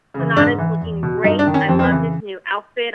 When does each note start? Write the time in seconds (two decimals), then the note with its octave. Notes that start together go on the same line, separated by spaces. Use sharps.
0.14 C#3 E3
0.36 G#2 D4
0.58 E3
0.81 E2
1.03 B2
1.24 G2 D#4
1.39 D4
1.47 D#3
1.54 C#4
1.68 F2 C4
1.79 C4
1.83 B3
1.90 C#3 E3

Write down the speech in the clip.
Sanada's looking great. I love his new outfit.